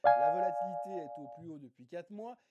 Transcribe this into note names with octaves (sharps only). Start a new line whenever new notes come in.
D5 F5 G#5